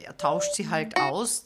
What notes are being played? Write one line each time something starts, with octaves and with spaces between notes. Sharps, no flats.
D5
A3
D#4 F#4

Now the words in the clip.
tauscht sie halt aus.